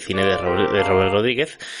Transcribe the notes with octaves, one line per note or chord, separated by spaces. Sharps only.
G#3 D5 F5
C4 G4 A#4
F#2 D3 G#3 A#3 A4 F5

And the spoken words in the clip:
cine de Robert, Rodríguez,